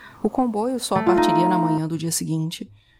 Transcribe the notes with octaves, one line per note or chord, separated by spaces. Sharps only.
A3
F4
D#4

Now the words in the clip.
O comboio só partiria na manhã do dia seguinte.